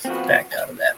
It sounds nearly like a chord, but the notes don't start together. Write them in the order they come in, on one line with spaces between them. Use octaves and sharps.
C4 F3 F#4 B3